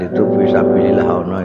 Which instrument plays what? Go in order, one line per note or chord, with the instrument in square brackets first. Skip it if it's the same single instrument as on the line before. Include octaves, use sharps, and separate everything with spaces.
[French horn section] A2 F#3 G3 B3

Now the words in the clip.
itu visabilillah ono